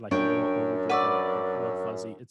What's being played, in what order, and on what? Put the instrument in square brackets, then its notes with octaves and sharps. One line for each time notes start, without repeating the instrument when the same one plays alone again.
[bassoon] F#2 [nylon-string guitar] D4 [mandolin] C#5 G5
[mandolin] B4 D5 [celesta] F#5 C#6 E6